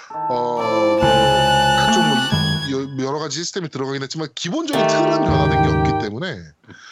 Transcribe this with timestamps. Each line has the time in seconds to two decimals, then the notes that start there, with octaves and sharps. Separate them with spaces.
0.10 D#3 A4
0.58 F3 C4 E4 D5
1.02 C#2 C3 G#5 A5 F#6
1.87 A3 A#3 G4 C#6
2.32 F#2 D#3 G#3 B4 G#6
4.73 D#3 A3 G4
5.28 D#2 G#2 C#3 G4 G5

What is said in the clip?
어 뭐 각종 뭐 여- 여러 가지 시스템이 들어가긴 했지만 기본적인 틀은 변화된 게 없기 때문에